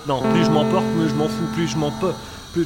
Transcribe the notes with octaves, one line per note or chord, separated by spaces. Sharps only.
C3 A3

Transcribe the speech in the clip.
Non, plus je m'emporte, plus je m'en fous. Plus je m'en peux... Plus...